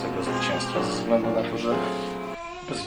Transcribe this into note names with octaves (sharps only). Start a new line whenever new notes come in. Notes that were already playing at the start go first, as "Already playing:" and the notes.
Already playing: B2 G#3 C4 F4
B2 G#3 C4 F4
A#2 F#3 A#3 D4
A#2 F#3 A#3 D4
F#3 A3 C4 F4 G#4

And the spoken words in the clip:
tego zwycięstwa, ze względu na to, że bez